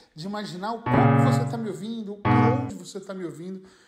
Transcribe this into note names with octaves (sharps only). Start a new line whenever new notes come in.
B2
A#2 C#3
G#2 B2